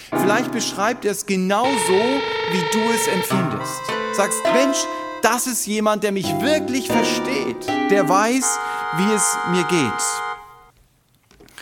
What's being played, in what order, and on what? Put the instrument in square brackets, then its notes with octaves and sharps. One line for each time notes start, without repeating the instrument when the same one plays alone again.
[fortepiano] C3 D#3 B3 C#4 F4 G#4
[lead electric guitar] A4 A#4
[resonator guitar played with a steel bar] C3 D#3
[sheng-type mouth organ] C5 B5
[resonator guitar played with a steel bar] A3 B4
D#4 F4 E5
[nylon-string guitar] G2 F5 [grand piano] E4 [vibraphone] F#4 G5
[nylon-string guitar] D#2 B3 [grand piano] D#4 F4 C5 [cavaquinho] A#4 D5
[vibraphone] C4 G#4 G#5 [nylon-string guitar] D4 E5 [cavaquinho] G4
[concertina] G#4 A#4 F#5 C6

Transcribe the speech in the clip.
Vielleicht beschreibt er es genau so, wie du es empfindest. Sagst, Mensch, das ist jemand, der mich wirklich versteht, der weiß, wie es mir geht.